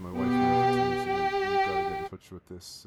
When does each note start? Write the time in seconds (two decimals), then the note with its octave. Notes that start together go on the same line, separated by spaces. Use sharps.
0.16 B2 B3 G4
1.08 G4